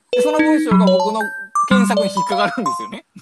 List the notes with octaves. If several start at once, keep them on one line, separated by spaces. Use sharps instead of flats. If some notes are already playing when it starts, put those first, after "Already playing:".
B4
D#4
F#3
C#5
A5
G6
D6
G3
D5
B5
F5
C6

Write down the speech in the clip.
でその文章が僕の検索に引っかかるんですよね。